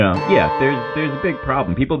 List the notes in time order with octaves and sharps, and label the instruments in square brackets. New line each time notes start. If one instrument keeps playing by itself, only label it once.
[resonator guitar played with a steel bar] D3 A5 [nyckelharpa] A#4 C5 [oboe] D5